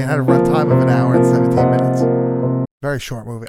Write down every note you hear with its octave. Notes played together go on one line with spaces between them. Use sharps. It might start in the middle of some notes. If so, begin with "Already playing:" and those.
Already playing: C3
F3 A#3
C3
F3 A#3
C3 D#5 F#5
F3 A#3
C3